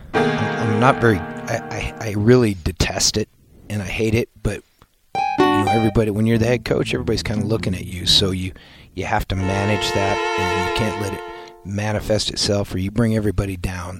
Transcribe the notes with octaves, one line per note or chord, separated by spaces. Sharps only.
B2 D#3 A3 A#3 G#4
G5 G#5
D4 F#4
D#5 G5
A#1 A3
A1
E2
C3 A3 B3
A#1 F2
F1 D#2 D3
F4 A4 A#4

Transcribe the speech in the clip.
I'm I'm not very. I, I I really detest it and I hate it. But you know, everybody when you're the head coach, everybody's kind of looking at you, so you you have to manage that, and you can't let it manifest itself, or you bring everybody down.